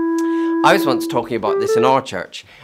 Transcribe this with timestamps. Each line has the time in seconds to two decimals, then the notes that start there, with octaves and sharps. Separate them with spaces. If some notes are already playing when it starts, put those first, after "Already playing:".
Already playing: E4
1.46 G4
1.68 A4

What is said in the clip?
I was once talking about this in our church,